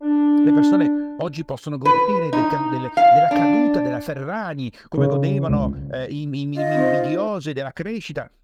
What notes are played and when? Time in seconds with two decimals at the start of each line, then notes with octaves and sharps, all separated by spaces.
0.02 D4
1.85 B4
2.33 D#4
2.97 F5
3.31 D4
4.98 C#3
5.49 C#2
6.56 F4 D#5
6.74 C4 D#4 C5